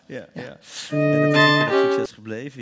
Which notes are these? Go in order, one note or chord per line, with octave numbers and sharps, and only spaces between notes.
D3 D#5
A5 C6
C#4 G4